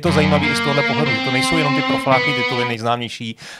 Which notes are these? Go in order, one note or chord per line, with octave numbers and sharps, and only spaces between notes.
F#2
A#3
C4
B3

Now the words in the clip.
to zajímavý i z tohle pohledu, že to nejsou jenom ty profláklý tituly nejznámější,